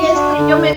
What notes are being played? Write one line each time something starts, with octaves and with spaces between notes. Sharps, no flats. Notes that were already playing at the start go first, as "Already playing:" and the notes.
Already playing: F#4
D4
D3